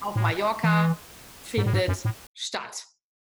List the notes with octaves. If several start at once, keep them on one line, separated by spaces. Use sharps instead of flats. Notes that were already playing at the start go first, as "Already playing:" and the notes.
A2
E3
G#2
A2
G#2
F#2
A2